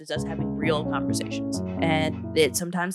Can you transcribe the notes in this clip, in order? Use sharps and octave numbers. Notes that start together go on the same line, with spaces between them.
C#2
C#2
B1
C#4
A2
C#4
F#2
F#2
A#2
E4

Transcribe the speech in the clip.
is us having real conversations, and it sometimes